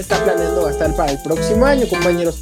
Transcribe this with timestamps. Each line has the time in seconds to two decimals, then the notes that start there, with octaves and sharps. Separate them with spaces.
0.10 F3 A3 G4 G#4 G5
1.36 E3 G#3 B4
1.93 F3 F4 G4 D7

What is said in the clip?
está planeando gastar para el próximo año, compañeros.